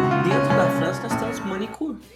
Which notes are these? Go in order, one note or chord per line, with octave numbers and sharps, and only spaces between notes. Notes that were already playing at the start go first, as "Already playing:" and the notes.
Already playing: C#2 C3 D#3 F#4
F4
C#4
C2 A#2 C#4
A1 A2